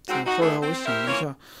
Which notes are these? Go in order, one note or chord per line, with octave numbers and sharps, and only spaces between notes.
G#2 C4 F#4
D#4 F#4
D3 A3 E4 G#4 A4 B4
C4
E4 G4 A#4 C5 E5
E3 A#3 C#4 F4 C#5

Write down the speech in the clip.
后来我想了一下，